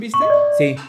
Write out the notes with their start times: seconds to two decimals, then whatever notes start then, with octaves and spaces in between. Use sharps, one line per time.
0.14 C#6
0.22 D#5
0.30 D5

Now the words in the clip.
¿viste? Sí.